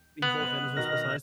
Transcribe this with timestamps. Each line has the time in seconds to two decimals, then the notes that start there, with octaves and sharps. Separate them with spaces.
0.22 B3 F#6 F7 F#7
0.40 B4 C5 D#5
0.77 B2 D#3 A#4 F6 A#6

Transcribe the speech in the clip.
envolvendo os mesmos personagens.